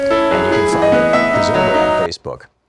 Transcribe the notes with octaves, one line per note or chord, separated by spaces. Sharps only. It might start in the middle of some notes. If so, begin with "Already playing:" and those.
Already playing: C#4
E4 A4
F#3 G#4
E4 G#4
E3
D#5
B3
B3 E5
D#4
F#3
D#4